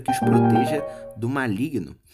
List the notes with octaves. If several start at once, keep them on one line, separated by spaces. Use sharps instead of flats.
G5
A#2 G3 A#3 G5
G#5
G5
G5
D#5
C#5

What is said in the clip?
que os proteja do maligno.